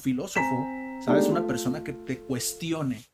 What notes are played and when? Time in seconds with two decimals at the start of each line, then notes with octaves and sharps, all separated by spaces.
0.36 C4 G#5 A#5 B6 E7
1.07 G#3 A3 B3 D4 D#4 G4
1.30 A3 F4 A4